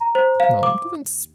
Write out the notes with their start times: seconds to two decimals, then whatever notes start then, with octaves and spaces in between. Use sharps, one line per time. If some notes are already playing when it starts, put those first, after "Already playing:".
Already playing: A#5
0.15 C5
0.40 F5
0.63 D6